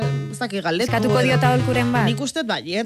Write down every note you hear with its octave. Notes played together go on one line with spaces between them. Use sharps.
C#3
A#2
C#3
D3
C#3
A2
A#2
C#3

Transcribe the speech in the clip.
ez dakit, galdetu. Eskatuko diota aholkuren bat? Nik uste baietz.